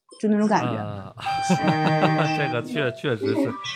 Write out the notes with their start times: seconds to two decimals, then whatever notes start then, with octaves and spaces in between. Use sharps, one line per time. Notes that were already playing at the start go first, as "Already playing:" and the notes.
1.26 G5
1.61 D#3